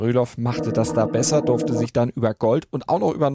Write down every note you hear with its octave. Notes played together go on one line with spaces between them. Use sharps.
D#3 E3 A#3 B3 D4 D#4